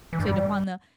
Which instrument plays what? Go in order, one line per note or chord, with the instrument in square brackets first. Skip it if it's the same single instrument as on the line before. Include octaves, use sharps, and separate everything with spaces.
[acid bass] E3
G2
G3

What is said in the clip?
所以的话呢